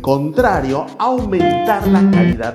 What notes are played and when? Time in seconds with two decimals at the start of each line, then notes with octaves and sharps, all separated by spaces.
1.40 F4
1.85 G3
2.13 F3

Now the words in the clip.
contrario aumentar la calidad